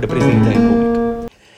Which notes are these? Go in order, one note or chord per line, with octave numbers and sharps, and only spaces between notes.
E3
C#3
A2
C4
A#3